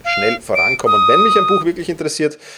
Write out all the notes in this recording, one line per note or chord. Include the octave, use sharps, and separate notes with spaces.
F5
D7
D#6